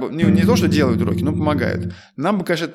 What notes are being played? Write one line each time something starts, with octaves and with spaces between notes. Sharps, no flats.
F#2 A2 F3 G3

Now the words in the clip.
бы, не, не то, что делают уроки, но помогают. Нам бы, конечно, это